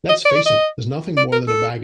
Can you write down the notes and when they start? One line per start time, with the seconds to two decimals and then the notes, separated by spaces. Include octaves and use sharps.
0.09 D#5
0.25 D5
0.30 C#5
0.35 D5
0.45 D#5
1.17 D5
1.32 A#4
1.48 A4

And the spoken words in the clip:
let's face it, is nothing more than a bag